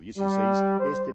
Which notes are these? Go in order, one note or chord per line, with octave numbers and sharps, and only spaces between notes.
G3
C5